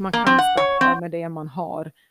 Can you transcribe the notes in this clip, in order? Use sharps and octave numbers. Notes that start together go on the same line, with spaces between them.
A#3
C4
F#5
C#5
C4